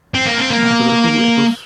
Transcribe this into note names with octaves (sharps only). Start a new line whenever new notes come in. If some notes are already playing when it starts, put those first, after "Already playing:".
C4
A#3
C4
A#3